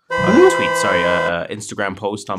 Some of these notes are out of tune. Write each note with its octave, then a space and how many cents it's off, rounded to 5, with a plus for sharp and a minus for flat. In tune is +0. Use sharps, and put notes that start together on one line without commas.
E3 +0 C5 -25 B5 +0